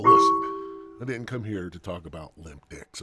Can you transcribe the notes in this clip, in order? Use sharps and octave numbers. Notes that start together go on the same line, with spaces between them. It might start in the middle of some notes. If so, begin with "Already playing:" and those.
E4 G4 C6 C#6